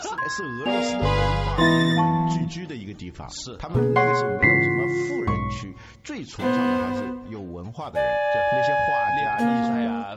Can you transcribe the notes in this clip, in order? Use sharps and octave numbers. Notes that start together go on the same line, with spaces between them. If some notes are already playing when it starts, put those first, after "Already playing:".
C6 G#6
B3 G#4 A#4 D5 F5 G#5 F7
G1 G#4 B4 F5 C6
E3 B3 D#4 E4 C6 A6 A#6
F#3 F5 A5 C#6
B2 A#3 B3 G#4
C#5 F#5 C6
G#2 C#3 E3 F4 B6 C7
B1 G#2 C#6
B3 C5
D5 G#5
A#3